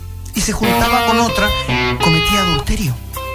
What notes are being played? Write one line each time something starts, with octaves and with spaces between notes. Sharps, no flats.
A#2
A#3
C5
B2
G#4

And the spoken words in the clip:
y se juntaba con otra, cometía adulterio.